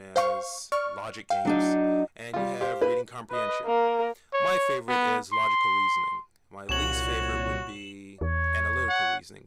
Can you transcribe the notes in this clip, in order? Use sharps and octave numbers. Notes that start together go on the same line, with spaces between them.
C5 F5 C#6
D5 C#6 F6
F5 G5
F#3 D4 D#4
G3 F4
G4 C5 F5
B4
B4 D#5
A#3 A#4
C#5
B3
C6
C2 A#2 F#4 C#5 E7 F#7
E2 C#5
F#5